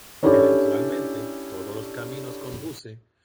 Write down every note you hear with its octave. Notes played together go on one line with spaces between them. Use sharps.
C#4 D4 E4 G4 A4 C#5